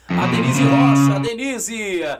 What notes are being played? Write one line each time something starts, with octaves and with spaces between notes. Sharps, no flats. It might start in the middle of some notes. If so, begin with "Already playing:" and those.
F2
B2
A#2
C3
C#3